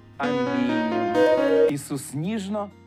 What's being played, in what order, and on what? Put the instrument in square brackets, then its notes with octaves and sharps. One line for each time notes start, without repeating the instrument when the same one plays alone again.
[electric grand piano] B3
C#4
D#4
F4
[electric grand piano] D#4 [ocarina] B4
[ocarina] D#5
[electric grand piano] C#4 [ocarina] C#5
[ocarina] A#4